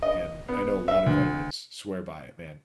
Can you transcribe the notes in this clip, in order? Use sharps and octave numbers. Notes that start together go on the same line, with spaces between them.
D#5
B3
E5
D2